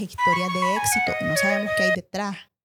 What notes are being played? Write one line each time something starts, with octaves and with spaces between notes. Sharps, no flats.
B5
C#6
C#6
B5
G#5
F#5
D#5
C#5
D#5
D#5